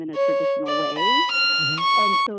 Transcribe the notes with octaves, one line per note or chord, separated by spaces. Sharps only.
C#5
D5
B5
F6
C#6